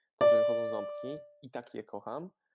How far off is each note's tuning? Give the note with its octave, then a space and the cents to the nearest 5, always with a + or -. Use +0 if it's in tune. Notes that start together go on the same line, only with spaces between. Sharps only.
D5 +0